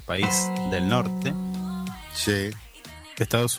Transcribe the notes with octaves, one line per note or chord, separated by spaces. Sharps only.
F#3 B4 C5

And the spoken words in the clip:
país del norte. sí. Estados